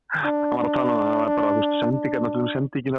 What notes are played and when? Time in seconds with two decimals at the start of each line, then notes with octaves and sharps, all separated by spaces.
0.25 D4
0.58 D4
1.26 D4
1.92 D4